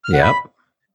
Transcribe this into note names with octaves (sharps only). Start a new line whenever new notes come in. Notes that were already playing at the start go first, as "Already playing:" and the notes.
F6
F#5
B5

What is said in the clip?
Yep.